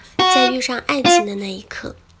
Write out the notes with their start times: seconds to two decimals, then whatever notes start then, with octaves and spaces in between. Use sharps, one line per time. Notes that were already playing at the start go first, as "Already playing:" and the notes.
0.19 F#4
1.06 F4